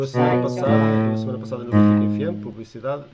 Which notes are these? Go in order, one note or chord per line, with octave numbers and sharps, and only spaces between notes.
B2
A2
G#2